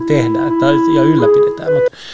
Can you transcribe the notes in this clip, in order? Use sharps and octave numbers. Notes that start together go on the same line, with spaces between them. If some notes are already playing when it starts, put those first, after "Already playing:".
Already playing: E4
E4
G#4
B4